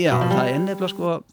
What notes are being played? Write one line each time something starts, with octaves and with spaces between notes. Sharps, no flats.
B2
F3
G3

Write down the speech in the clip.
Já, það er nefnilega sko